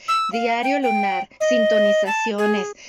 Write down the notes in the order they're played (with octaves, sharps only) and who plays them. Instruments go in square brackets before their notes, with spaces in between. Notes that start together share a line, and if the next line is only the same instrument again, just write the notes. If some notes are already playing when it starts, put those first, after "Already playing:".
[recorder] E6
F5
G5
G5
D#5
A5
G#4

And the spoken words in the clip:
Diario lunar, sintonizaciones,